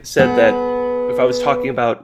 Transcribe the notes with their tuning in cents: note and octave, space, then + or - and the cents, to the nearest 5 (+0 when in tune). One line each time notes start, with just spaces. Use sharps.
B3 +0 G#4 +35